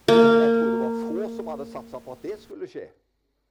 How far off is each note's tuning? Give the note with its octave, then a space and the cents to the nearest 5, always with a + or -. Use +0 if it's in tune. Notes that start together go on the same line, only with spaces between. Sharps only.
A#3 -20